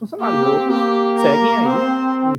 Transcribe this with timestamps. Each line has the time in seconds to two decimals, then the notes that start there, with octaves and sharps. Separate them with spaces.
0.20 A#3 G4
0.46 C4
0.69 A#3 G4
1.18 A#4
1.67 C4 C5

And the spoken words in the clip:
funcionários, outros seguem aí em